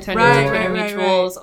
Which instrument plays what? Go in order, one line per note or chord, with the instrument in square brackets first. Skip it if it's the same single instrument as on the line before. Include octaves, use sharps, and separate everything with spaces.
[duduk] C#3 [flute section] B4
[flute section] C#5